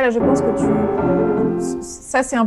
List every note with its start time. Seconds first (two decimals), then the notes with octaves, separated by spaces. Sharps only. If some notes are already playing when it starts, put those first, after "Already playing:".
0.20 F1 E2 C#3 E3 C#4
0.59 F1 E2 C#3 E3
0.97 C2 C3 F3 D4
1.08 C#4
1.17 A3
1.27 G#3
1.37 C3 F3 A3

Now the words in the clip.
là, je pense que tu, ça, c'est un